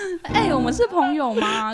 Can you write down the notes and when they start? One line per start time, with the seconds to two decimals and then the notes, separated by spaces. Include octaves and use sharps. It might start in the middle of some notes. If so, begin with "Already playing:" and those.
0.29 B1 D#3 E3 F#4 C5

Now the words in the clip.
哎、欸，我们。是朋友吗？